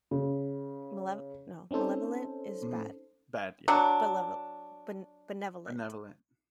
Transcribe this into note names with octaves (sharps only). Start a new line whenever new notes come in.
C#3
C4 C#4 D#4 A4 C5
F#3 D4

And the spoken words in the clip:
malev- no malevolent is Mm, bad Bad. Yeah. Belevo- ben- benevolent Benevolent.